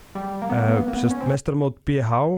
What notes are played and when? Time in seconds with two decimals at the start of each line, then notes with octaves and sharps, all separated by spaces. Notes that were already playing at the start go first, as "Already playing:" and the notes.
0.15 G3
0.42 A#3
0.49 B3
0.57 A#3
0.68 B3
0.88 A#3
0.94 B3
1.11 C#4
1.20 C4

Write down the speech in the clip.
uh, sest, Mestaramót BH